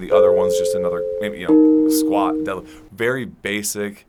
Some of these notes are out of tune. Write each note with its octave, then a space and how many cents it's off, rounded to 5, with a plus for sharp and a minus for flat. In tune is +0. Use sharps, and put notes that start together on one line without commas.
A4 -30 C5 +0
D#4 +0 A#4 +0